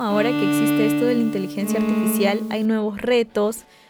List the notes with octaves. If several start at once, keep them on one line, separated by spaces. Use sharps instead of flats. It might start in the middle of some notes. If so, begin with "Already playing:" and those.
D3 D4
G#3 A3